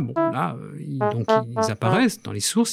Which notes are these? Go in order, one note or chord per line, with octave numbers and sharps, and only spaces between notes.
E4
G#3
A3
A3
F#3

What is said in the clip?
Bon, là, euh, ils, donc ils apparaissent dans les sources.